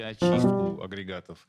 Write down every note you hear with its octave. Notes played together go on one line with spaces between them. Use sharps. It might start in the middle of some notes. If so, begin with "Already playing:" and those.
F3
B2
G3